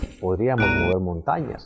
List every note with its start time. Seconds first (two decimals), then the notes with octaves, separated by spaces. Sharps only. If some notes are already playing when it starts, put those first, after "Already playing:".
0.58 B1 A2 G3 A#5 F#6 D7 D#7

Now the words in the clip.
podríamos mover montañas.